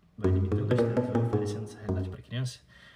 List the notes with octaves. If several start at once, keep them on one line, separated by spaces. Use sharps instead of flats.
F#2
G#2
B2
A#2
B2
A#2
G#2
F#2